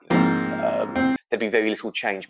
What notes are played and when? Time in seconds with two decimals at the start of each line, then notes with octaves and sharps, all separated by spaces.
0.10 G#2 F3 A#3 C4
0.96 C4